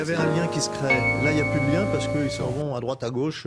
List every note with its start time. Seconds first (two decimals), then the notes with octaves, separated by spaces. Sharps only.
0.17 G#1 A#2 G#3 A#4
0.90 A1 A#3 C4 D4 C#7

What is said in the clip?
avait un lien qui se crée. Là, il n'y a plus de lien parce qu'ils s'en vont à droite, à gauche.